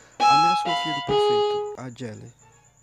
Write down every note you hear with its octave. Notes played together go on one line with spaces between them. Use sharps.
G#5 E6
F5 B5
G#4